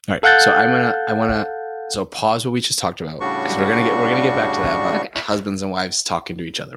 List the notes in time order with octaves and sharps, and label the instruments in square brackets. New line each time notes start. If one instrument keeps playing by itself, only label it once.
[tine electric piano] A4 F5 F#5 F#6 G6 A6
[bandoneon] A2 C#3 G3 D4 F#4 C#6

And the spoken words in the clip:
All right. So I'm gonna I wanna so pause what we just talked about. because we're gonna get we're gonna get back to that about Okay. husbands and wives talking to each other.